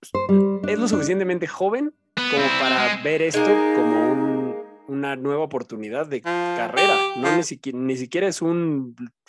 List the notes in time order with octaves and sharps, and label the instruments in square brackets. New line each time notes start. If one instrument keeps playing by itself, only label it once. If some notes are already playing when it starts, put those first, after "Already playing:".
[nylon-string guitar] C5
G3
D4
D4
[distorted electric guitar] B3
C4 E4
C4
G#3
[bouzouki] G#3 A#3 [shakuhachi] D#4
[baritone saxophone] F3
G4
F3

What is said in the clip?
es lo suficientemente joven como para ver esto como un- una nueva oportunidad de carrera. No ni siquiera, es un